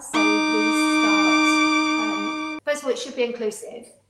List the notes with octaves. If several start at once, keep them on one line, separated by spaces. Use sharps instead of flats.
D#4 D6